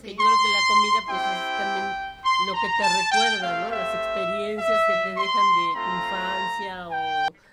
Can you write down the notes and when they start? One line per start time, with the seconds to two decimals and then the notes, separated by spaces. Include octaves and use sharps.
0.19 C6
1.07 C4 E4 G4 G5
2.24 C6
2.52 A#5
2.82 A5
3.11 G5
3.40 A3 C4 G4 F5
3.70 E5
4.57 E5
5.16 C6
5.74 A3 C4 F4 A#5
6.91 G5